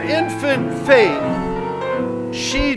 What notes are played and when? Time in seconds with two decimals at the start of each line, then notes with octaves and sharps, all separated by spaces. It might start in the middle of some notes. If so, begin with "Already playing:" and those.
Already playing: A2 F3 A3 G#5
0.17 G5
0.51 E2 C#3 F3 A3
0.86 A5
0.95 G5
1.03 E5
1.12 D#5
1.21 F2 C#3 F#3 A4
1.33 A4
1.56 A#4
1.81 C5
1.91 A2 F#3 B3 B4
2.51 C5